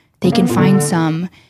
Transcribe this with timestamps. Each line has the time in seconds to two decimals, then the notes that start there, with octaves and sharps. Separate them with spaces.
0.24 C#3
0.32 A#3
0.41 B3
0.49 A#2
0.58 D3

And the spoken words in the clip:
they can find some